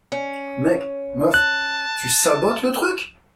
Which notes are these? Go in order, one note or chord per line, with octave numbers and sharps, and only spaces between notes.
C#4
A5 F#6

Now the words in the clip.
Mec, meuf, tu sabotes le truc